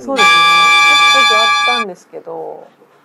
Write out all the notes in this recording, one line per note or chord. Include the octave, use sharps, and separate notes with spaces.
G#5 D6